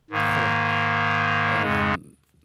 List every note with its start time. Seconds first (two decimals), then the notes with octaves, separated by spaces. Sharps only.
0.10 G#2 D#3 A#3
1.62 F2 C#3 G#3